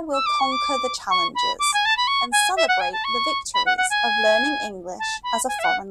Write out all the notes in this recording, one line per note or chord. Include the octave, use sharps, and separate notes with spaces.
E6
D6
C#6
D6
C#6
B5
D6
G#5
A5
B5
C#6
G#5
E5
F#5
G#5
A5
C#6
B5
F#5
F#5
G#5
A5
B5
G#5
E5
F#5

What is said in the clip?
we'll conquer the challenges and celebrate the victories of learning English as a foreign